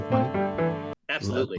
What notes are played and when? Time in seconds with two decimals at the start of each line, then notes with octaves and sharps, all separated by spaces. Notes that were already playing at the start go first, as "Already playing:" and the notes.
Already playing: G2 D3 A3
0.12 C4
0.34 G3
0.58 E3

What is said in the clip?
with money? Absolutely.